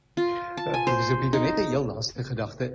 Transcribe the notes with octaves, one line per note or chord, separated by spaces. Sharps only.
F4
A5
G#5
C5
D#4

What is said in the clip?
Uh, professor Pieter net 'n heel laaste gedagte.